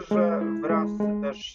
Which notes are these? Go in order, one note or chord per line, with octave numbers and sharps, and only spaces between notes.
G#3
E4
G#3
G#3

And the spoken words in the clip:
że wraz też